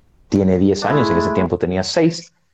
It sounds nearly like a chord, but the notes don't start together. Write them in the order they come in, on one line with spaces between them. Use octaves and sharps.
D4 A3 G#3 E4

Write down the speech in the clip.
tiene 10 años, en ese tiempo tenía 6,